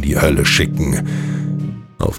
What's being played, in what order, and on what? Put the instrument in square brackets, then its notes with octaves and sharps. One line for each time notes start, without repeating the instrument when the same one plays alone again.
[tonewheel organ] A#2 D3 F#3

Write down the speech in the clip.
die Hölle schicken. Auf